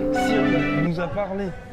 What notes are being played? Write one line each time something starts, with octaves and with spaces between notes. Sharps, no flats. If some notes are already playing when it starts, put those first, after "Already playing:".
Already playing: D3 G3 C4
F#5
E5
D5
E5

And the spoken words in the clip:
Cyril nous a parlé